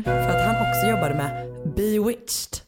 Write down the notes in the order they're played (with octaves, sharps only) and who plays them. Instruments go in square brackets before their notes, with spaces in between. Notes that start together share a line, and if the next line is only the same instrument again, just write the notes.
[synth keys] G#1 B2 B4 [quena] F5